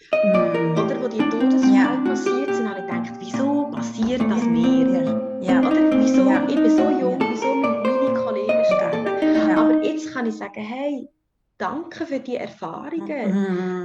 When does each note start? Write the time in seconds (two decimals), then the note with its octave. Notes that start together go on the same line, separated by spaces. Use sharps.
0.13 D#5
0.34 A#2 D5
0.55 A#4
0.76 A2 G4
1.19 A2 D4
1.40 C4
1.62 A2 C4
1.84 D4
2.05 A2 F#4
2.26 G4
2.48 A#2 G4
2.92 A#2
3.34 A#2
3.77 A#2
4.20 A#2 A3
4.42 A#3
4.63 A#2 C4
5.07 A2
5.48 A2 C4
5.63 D4
5.71 D#4
5.92 A#2 C4
6.14 C4
6.34 A#2 D4
6.57 D#4
6.78 A2 F#4
7.20 A2 A4
7.42 A#4
7.64 A#2 D5
7.85 C5
8.07 A#2
8.49 A#2 D#5
8.71 D5
8.93 A#2 A4
9.06 G4
9.22 D#4
9.35 A2 D#4
9.57 D#4